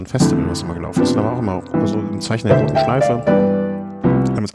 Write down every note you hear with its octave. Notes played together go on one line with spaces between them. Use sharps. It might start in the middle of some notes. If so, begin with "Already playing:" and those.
F2 D3 A3 E4
F2 C3 F3 B3 D4
G2 E3 B3 E4
D2 D3 A3 E4 C5 E5
E5 G5
D5 F5
G2 E3 G3 B3 B4 D5
C2 C3 F3 B3 E4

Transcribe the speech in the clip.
ein Festival, was immer gelaufen ist. Da war auch immer so ein Zeichen der roten Schleife. Damals